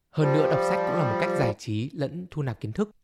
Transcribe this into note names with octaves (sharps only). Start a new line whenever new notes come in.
F3 G3